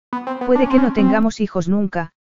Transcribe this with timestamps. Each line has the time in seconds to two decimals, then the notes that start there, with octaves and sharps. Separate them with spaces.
0.13 B3
0.27 C4
0.41 B3
0.55 D4
0.63 C#4
0.70 C4
0.78 C#4
0.98 C4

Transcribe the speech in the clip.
Puede que no tengamos hijos nunca,